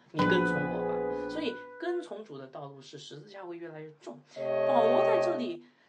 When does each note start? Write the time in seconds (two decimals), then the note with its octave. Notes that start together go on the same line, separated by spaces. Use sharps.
0.19 A#1 B3 G#4 B4 C5
4.38 C3 A3 G4 C#5 D#5